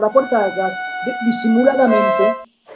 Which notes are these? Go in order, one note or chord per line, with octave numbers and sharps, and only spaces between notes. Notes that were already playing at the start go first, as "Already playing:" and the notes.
F#5
C5 E5